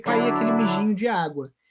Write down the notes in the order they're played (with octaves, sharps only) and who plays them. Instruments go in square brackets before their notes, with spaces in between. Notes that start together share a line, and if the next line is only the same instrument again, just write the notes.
[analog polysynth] D3 F#3 D4 E4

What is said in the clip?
cair aquele mijinho de água.